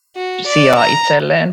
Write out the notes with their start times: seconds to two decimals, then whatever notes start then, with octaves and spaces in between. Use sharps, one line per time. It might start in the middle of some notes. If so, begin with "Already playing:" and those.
0.16 F#4
0.47 D5
0.78 A#5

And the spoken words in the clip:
sijaa itselleen